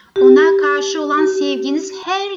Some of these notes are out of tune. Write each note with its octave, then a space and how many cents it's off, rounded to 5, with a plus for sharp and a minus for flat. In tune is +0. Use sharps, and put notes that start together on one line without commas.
G4 +0
G4 -40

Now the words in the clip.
Ona karşı olan sevginiz her